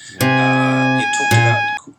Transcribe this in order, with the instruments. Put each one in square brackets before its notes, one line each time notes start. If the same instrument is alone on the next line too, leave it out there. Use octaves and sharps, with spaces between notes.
[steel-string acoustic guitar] C3 [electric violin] G#5
[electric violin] G#5
[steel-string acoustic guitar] A#2